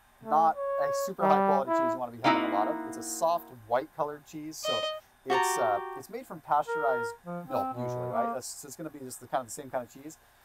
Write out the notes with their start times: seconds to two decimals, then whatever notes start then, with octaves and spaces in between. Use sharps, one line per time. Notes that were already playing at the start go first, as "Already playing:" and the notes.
0.23 A3
0.56 C#5
1.21 G3
1.68 E4
2.24 A#3 C4 D#4 E4 F#4
4.64 D#5
5.30 F#4 G4 A5 A#5
6.68 A#4
7.26 F3
7.47 C4
7.73 B2
8.12 A#3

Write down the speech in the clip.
Not a super high quality cheese you want to be having a lot of. It's a soft white colored cheese, so it's uh, it's made from pasteurized milk usually, right? That's so it's going to be just the kind of the same kind of cheese.